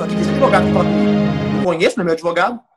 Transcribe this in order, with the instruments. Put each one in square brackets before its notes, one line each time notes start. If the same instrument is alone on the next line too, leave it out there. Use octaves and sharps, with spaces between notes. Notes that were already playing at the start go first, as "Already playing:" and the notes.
Already playing: [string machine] F2 D#3 G#3 D#5
C#5
G#2 D#3 G#3 F5
D#5
F2 C#3 G#3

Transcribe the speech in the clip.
O que, que esse advogado quer falar comigo? Não conheço, não é meu advogado.